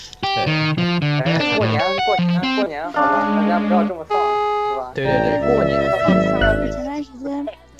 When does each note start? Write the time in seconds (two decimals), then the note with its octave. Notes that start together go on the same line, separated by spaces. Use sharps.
0.23 G4
0.47 D#3
0.78 F3
1.02 D3
1.26 E3
1.40 D4
1.61 A2
1.80 C#5
1.99 F#5
2.19 F3
2.43 C4
2.94 G#3 C#4 D4 F5
4.11 G#4
5.04 A1 D5 G5 A#5
5.40 C#2 E5
6.08 G#1 F#3
6.41 G1 F#6